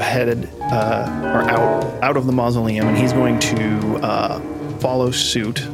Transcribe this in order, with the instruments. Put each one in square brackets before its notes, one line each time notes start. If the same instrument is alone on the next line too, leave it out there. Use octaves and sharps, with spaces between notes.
[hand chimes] G#5
C#4
A#3 D#4
G4 C#5 G5 B5 F#6 G6
F4 F#4 A#4 A#5
A4 C5 D5 E5 G#5 A#5
[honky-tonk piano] G#1 D2 G#3 D#4 B6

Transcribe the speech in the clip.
headed uh, are out out of the mausoleum, and he's going to uh, follow suit.